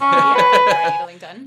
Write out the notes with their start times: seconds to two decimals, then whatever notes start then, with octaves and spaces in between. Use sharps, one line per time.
0.01 C#4
0.35 B4
0.71 G#5